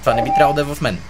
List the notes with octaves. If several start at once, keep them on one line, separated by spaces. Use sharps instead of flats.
C#5
G5
D5
D#4
G5